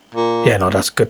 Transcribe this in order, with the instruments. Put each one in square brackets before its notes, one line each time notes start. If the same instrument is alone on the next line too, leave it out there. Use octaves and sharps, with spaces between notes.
[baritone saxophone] A#2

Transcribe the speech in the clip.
Yeah, no, that's good.